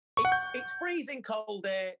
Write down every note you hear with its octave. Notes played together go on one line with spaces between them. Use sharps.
C#6
F#5
G6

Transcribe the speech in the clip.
it's it's freezing cold there.